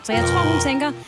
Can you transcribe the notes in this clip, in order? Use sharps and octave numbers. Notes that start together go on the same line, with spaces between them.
B2 F4 A#4 G5